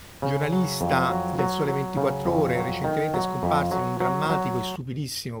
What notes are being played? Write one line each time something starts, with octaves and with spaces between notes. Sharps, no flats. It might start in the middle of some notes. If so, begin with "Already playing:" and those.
C#3
F#3
F2
F#3
F#3
F#3
C#3
F2
F#3
D#3
F#3
F2
F#3
F#3
F#3